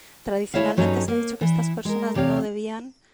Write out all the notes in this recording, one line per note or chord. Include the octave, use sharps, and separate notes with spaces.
D2 A3 E4 C#5 E5 F5
G2 F#3 C#4 D#4 A4 B4
A#3
E3 E4
G#3 A#4
E2 C3 G4 C#5 F5